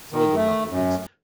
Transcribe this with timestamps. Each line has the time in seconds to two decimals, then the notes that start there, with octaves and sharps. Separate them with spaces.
0.12 D#3
0.36 A3
0.70 F#2